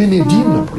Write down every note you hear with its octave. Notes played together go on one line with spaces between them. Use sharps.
D#4
D4
D#4